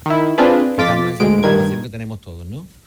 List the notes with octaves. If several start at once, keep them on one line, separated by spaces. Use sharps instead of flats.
D#3 E4
C4 D4 F4 G#4 B4
F2 F4 D6 A6 B6
D2 G#3 D7
G2 D#3 G#6